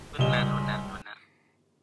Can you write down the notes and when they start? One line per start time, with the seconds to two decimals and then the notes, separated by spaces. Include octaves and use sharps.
0.19 C#2 G3 D#5 G7